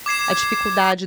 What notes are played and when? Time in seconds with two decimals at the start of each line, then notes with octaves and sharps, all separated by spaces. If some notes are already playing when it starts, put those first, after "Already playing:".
0.06 D6 G#6 C7 E7